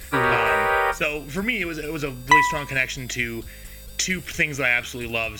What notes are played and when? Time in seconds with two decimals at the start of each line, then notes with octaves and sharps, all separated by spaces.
0.12 G4 A#4 B4 C#5 D#5 G5
2.31 B5 B6